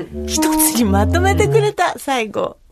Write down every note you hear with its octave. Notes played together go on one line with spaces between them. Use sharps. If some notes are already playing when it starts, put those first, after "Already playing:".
D2
D#4
F2
C#3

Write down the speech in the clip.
一つにまとめてくれた、最後。